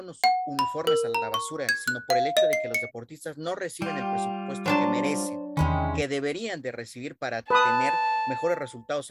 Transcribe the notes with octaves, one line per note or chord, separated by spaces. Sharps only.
F#5
B5
A#4
A#5
C#6
G#6
F#6
F5
D#5
C7
C#7
G3 F4 G4
F#3 D4 C5 A5
E2 C3 D#3 G#3 C#4 E4
B4 A5 D#6